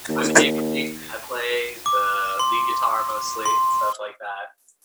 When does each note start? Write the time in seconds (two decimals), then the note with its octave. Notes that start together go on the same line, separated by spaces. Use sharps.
0.09 D#2
1.86 D6
2.39 C6
3.46 C6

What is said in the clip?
I'm Avery. I play the lead guitar mostly, stuff like that.